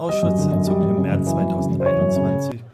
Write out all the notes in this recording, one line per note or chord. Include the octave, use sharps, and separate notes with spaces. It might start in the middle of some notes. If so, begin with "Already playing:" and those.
G3 D#5
F#2
D3
F#2
G3
F#2
C#3
F#2
E3
F#2
C#3
F#2
C5
E3 C#5
F#2
C#3